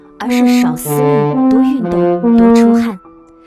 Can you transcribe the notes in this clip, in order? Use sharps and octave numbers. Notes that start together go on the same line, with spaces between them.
B3
D3
C4
F3
A#3